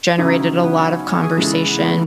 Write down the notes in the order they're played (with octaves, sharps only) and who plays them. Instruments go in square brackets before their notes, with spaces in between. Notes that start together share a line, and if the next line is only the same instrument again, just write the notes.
[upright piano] C#3 F#3 C#4 E4 [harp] D#4
[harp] B3
C#4
C#4
G#4
[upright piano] C#3 E3 G#3 [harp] A4
[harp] E4
B3
A3
A3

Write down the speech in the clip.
generated a lot of conversation